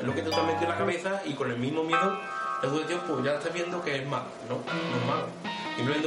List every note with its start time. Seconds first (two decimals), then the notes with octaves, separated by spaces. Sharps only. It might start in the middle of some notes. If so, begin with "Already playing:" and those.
0.09 G2 F5 A6
0.32 D5 G5 G#5 B5 C#6
0.57 F6
0.78 A#2 G3 G4 D#5
1.92 G5 C#6 D#6 E6 G6
4.68 E3 F3 E4 B4 C#5
4.89 F3 C4
5.45 G#3 A#5
5.66 D#4
5.88 D#3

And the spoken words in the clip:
es lo que tú te has metido en la cabeza y con el mismo miedo, la sugestión, pues ya estás viendo que es mala, no, no es mala. Simplemente